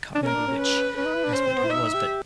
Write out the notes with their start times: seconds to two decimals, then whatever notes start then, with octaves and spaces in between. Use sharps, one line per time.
0.15 D4
0.23 C#4 A#4
0.36 D4
0.48 C#4
0.60 B4
0.97 C#4 B4
1.05 D#4
1.15 E4
1.24 D4
1.33 C#4 C5
1.46 C4
1.57 B3
1.64 E4
1.70 D#4 E5
1.82 D#4
1.94 G4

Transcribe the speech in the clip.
can't remember which aspect of it was, but